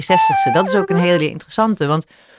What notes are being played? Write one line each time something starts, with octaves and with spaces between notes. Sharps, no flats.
A5
G5
A5
C5
G4
G4
C5